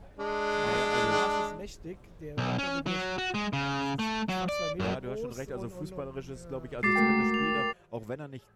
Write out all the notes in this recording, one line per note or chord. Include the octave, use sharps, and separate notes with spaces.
G#3 D4
B1
C#4
F#3
F#4
G#3
C#3
A3
F#3
D5
F#2
G#3 F#4 D6 A6 C7
A3 A#4 G5
F7